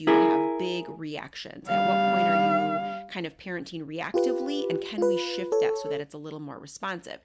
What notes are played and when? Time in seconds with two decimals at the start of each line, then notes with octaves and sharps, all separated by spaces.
0.07 E4 G#4 A#4
1.68 G3 F5
4.14 F4 G4 B4
4.98 F4 B4
5.52 A4 C#5